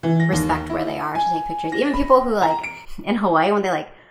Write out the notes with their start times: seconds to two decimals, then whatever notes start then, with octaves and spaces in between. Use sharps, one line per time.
0.03 E3
0.20 A#6
0.33 D#2
0.70 E4
1.15 G#5
1.72 A#6
1.93 B5
2.42 A#5
2.63 D7